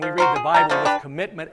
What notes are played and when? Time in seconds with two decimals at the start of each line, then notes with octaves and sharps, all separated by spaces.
0.02 F3
0.18 F#4 A#4 C5
0.36 G#4
0.54 G3 A#5
0.69 D3 F3 A3 A#3
0.85 D4 G4 B4